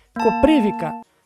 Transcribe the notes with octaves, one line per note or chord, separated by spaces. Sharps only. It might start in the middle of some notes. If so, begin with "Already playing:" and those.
A#3 A5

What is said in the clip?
Koprivica.